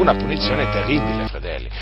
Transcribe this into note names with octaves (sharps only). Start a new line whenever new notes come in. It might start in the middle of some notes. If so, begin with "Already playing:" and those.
Already playing: G2
G#2
A2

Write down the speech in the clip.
una punizione terribile, fratelli.